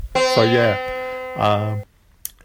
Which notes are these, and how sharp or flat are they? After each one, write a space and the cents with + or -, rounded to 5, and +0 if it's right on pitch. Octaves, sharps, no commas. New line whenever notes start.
C4 -35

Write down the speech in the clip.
so yeah. Um,